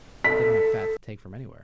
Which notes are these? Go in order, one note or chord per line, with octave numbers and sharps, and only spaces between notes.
A4 B6